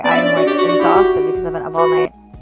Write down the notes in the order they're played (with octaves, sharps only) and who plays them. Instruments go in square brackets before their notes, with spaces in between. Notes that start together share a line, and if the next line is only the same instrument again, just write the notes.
[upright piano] B3 [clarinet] D5
[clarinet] E5
[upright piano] D4 [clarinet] D5
[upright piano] C#4 [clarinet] D5
[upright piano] D4 [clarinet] F#4
[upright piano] D4 [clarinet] G4
[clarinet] F#4
[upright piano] D4 [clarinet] F#4
[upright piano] E4 [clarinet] G4
[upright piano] F#4
[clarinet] F#4 [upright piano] B4